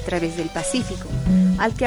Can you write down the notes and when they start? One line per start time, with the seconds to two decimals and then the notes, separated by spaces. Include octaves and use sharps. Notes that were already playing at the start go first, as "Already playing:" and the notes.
1.10 C3 E3
1.26 F#3 C4
1.54 B3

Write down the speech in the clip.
través del Pacífico, al que